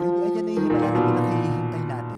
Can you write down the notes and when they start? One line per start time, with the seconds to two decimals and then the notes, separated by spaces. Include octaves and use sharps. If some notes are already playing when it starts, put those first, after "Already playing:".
Already playing: F3
0.57 D#3
0.70 A#2
0.82 A#2
0.95 B2